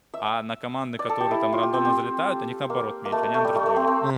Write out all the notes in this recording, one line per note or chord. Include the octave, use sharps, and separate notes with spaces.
E5
D5
A4
G4
E4
F4
G4
C4
C4
A#3
A#3
A3
A3
A3
G3
A3
A3
C4
C4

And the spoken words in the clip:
А на команды, которые там рандомно залетают, у них наоборот меньше, они андердоги.